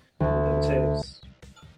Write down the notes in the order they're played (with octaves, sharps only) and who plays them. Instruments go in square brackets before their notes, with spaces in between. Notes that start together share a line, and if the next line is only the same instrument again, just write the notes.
[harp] D2